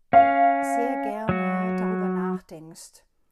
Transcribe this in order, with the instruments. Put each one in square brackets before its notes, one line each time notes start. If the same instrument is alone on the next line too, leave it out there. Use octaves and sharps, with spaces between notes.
[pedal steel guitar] C#4 [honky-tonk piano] F5
[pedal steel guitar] F#3 F#4